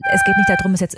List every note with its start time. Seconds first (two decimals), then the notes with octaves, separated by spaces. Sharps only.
0.04 G5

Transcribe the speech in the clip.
es geht nicht darum, es jetzt